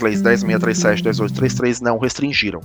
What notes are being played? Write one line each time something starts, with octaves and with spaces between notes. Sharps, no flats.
G3
F3
F3
C3
B2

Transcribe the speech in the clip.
leis 10637 2833 não restringiram.